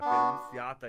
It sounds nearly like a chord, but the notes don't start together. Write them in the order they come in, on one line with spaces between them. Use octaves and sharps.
D4 B3 F#4